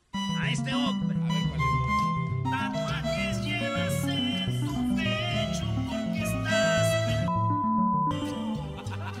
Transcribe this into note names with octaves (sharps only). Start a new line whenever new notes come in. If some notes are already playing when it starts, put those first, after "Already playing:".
G3 B5
E3
C#3
A#3
B3 B5
G3
E3
E3
G3 B5
D#3
C3 C6
C3
G#3 C6
E3
C3
C3
C4 A#5
G#3
D#3 E5
D#3
A#3 E5
G3
A#2
D4
A#3 C#5
F3
C#3
C#4
B3
F#3
B2
D4
B3
G3
A#2 D#5
A#2
G#3 E5
F3
A2
C4
A3 E5
F3
A2 D#5
C4
G#3 E5
E3
A2
A2
A#3
F3
A2
D4
A3
F#3
D#3
D4
D4
A3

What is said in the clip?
a este hombre. A ver cuál es. Tatuajes llevas en tu pecho porque estás pendejo.